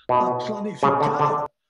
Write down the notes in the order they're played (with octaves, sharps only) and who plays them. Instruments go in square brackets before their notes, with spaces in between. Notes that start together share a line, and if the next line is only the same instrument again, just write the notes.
[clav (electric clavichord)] B2
C#3
D3
D3